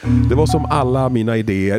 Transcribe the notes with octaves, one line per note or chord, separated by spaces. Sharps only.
D#2 A#2 B3 C#4
F#5